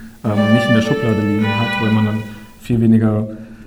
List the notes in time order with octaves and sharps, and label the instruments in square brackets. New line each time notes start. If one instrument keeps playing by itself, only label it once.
[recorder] G#3
[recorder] G3 [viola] D5
[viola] A4
[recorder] G3 [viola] B4